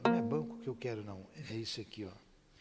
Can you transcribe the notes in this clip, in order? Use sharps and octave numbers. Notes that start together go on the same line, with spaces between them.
A#3